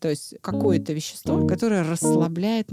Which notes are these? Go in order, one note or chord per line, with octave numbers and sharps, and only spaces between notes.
G#2 G#3 C#4
F#2 D#3 A#3 D#4 A#4
D#3 A#3 D#4 A#4